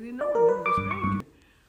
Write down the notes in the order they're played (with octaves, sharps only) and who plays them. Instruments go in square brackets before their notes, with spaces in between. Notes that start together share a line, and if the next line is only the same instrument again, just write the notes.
[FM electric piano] D5
A#4
B4
D6
G2
C#6
G2